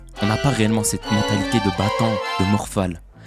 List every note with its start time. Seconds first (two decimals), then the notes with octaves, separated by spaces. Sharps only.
0.17 G4 E5 F#6
0.62 A#4
1.05 C#4 A4 B4 F5 F#6 B6
1.42 D5 G5 A5
1.80 A#4 C5 C#5 G5 B5 C6
2.24 F5 G5 A5 C6 E6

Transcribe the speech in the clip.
on n'a pas réellement cette mentalité de battant, de morphale,